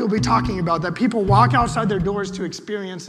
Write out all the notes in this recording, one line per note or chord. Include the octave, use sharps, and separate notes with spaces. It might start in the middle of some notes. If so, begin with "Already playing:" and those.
B1
E4
G#2 B2
D#3
F#3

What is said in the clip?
will be talking about, that people walk outside their doors to experience